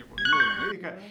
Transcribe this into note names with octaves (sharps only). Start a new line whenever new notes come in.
G#6
F#6
C#6
G6